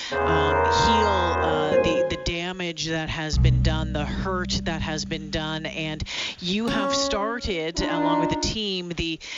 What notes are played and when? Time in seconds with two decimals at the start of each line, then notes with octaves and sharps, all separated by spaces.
0.12 E2 C#3 C5
0.49 A#4
1.35 F#2
1.72 C5 G#5
3.33 B1 G3
6.68 C#4
7.75 D4 D#4 F4